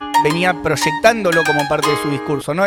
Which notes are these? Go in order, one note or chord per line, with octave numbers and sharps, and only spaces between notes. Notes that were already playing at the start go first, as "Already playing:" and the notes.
Already playing: D4 G#4
A#5
C6
A#5
G#5
G5
G#5
A#3 D#4 G#4 C6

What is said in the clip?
venía proyectándolo como parte de su discurso, ¿no?